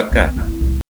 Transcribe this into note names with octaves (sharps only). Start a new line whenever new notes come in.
D2 C4
A#3 E4
C2 A2